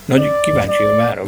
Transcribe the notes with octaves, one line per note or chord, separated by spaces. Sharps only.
D5
D5